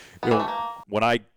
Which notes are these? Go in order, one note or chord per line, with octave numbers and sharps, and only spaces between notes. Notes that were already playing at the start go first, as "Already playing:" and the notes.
B3
E3
A3
A#3